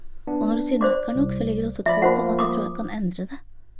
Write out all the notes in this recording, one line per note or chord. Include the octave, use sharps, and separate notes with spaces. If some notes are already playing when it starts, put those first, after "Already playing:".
B3 D4
C5 D5 D6
C2
F3 D5 E5 B5
F3 A#3 F4 C5 F#5
D6 D#6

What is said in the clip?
Og når du sier nok er nok, så ligger det også et håp om at jeg tror jeg kan endre det.